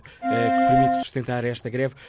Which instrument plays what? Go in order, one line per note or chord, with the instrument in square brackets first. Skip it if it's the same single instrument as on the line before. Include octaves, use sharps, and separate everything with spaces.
[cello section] C4 [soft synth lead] F5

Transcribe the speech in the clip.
que permite sustentar esta greve.